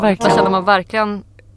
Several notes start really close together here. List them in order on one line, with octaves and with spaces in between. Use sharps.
A#3 D#3 G3 F#3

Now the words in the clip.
Verkligen. Där känner man verkligen,